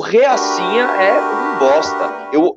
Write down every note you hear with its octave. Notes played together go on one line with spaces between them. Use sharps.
A3 D4 F#4 G4 A#4 B4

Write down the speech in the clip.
Reacinha é um bosta. Eu,